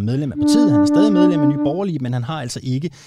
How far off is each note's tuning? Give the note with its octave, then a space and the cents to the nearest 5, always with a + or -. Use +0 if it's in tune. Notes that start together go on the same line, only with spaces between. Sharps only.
D4 +5